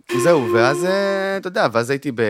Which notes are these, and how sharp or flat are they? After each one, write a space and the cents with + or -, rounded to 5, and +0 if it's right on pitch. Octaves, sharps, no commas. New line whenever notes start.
F4 +10